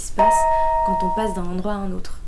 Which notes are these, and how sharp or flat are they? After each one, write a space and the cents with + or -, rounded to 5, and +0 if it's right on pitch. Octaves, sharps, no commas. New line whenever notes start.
E5 -45 A#5 +0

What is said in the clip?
se passe quand on passe d'un endroit à un autre.